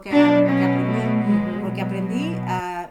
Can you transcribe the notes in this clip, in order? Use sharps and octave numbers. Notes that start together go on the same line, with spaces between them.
B2 F#3 D4
C#4
A3
G#3
B2 F#3